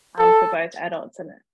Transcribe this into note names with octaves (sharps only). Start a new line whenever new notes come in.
A4